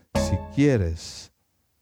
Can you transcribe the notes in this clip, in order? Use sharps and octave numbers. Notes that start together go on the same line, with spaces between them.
G1 E2 G#3 C#5 A5